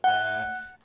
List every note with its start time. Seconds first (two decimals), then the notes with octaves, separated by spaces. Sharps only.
0.04 F#5